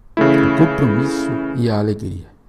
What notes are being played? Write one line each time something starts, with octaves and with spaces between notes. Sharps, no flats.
C#3 E3 A3 E4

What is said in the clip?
o compromisso e a alegria.